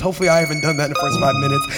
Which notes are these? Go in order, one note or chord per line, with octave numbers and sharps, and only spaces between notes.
C#7
C5 F5 D#6
A#2 E3 F#3
G#2 C#3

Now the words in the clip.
Hopefully, I haven't done that in the first five minutes.